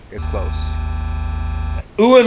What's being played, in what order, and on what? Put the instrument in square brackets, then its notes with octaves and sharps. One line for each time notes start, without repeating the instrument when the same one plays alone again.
[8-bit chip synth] G#1 D#2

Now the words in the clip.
is close. Ewan